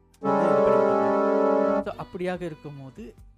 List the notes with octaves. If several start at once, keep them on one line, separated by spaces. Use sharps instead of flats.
G3 G#3 C#4 A4